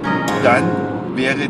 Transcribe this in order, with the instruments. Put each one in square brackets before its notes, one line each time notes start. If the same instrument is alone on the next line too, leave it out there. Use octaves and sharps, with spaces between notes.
[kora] C#4 A#4 D#5
[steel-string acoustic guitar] G#2